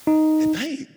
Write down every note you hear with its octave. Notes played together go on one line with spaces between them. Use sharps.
D#4